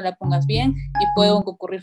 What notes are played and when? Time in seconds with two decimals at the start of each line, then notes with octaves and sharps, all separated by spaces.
0.24 C#3
0.54 G1
0.95 G#5
1.16 F#3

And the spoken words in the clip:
la pongas bien y pueden ocurrir